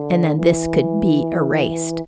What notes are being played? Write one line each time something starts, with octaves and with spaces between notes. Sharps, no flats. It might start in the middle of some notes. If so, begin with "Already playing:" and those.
Already playing: D3
E3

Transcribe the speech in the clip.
And then this could be erased.